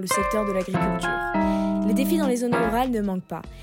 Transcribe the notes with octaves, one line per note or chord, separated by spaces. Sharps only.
C5 D5
F3 F#3 C4 E4 A4
F4 G#5
G3 D#4 E5
F3 A#3 C#4 E4 F4 G#4